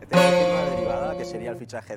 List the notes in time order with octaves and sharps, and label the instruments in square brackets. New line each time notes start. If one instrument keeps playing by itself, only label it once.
[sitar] F3 C#5